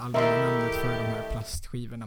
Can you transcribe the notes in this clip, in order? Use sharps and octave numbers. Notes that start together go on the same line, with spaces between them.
D#3 A3 E4 G4 A#4 E5 C6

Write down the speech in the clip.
allmänna namnet för de här plastskivorna